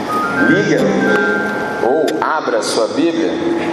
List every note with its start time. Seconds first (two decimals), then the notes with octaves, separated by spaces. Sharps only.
0.09 D#6
0.23 F6
0.37 G6
0.49 D#3 G#6
0.79 G3 C4
1.01 G6
1.07 G#3 F6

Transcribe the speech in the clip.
Liga ou abra a sua Bíblia